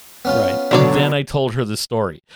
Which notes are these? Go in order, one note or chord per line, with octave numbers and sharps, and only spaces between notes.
B3 C#4 F4
B2 D3 F#3 D4 C#5 D5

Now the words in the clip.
Right. And then I told her the story.